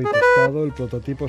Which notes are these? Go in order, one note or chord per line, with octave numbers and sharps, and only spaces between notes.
G#4
D5
B4